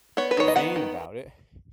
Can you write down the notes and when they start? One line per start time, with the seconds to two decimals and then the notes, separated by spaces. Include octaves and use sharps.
0.17 B3 C#5
0.31 B4
0.37 D#3 C#5
0.48 D#5
0.56 B3 F#5
0.76 D#3